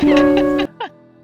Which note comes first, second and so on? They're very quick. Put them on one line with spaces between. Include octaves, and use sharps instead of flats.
D4 F#4 C#5